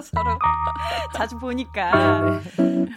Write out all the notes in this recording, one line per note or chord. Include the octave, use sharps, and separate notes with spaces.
E2 B5
D#2 A#5 D6 D#6
G2 D#4 G4 E5 C#6 F6
F#3 B3 C#4 E4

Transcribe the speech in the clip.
서로 자주 보니까. 네네. 네.